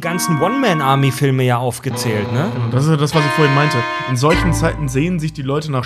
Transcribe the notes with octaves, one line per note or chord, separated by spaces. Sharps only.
A#3 D#4 C#6
A#2 B4
D#4 F4
A1 D4 G5 B5 C6